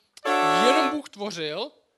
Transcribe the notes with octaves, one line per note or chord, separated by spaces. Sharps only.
D4 F#4 A4 C#5 D5 E5